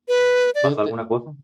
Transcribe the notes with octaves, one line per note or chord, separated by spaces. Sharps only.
B4
D5